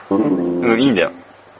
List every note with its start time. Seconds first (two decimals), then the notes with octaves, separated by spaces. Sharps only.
0.11 G2
0.17 A2
0.24 D3
0.30 F#2
0.37 F2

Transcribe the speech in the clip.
うん、うん、いいんだよ